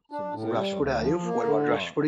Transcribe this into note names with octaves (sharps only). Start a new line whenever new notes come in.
D4
A2
G3
D2
F3
A#3
D3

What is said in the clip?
Som du säger. Rashford är ju en forward, Rashford ja.